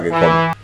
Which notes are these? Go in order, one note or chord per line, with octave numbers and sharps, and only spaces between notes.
E3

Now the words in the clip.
gekommen.